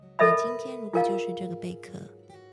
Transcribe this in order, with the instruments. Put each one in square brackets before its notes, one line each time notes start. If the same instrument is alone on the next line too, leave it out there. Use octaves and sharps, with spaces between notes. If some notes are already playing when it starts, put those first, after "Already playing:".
[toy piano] A4 A#4 D#5 E5 B5
F4 A#4 F5